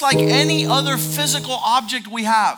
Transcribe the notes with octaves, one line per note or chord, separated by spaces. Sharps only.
D#3 D#4 G#4 B4